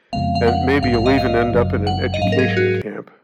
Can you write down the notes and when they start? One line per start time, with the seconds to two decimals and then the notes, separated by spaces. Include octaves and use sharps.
0.13 F2 C#3 G#3 B3 F5
0.35 F5
0.48 F#5
0.83 A#1 G#2 D#3 F5
0.94 F5
1.06 D#5
1.18 F5
1.52 F#1 F#2 C#3 F#3
1.87 F#5
2.14 D#5
2.22 G#2 F#3 A#3 C#4 F5
2.32 A#4
2.39 G#4
2.57 F#4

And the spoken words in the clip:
And maybe you'll even end up in an education camp,